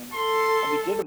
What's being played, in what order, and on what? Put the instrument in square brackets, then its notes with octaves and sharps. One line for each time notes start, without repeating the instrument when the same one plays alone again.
[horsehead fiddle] A4 [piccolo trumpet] C6